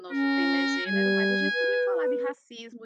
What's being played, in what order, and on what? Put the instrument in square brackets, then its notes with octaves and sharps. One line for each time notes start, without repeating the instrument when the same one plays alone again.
[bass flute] C#4 [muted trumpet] A#4
[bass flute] G3 [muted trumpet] G#5
[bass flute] B4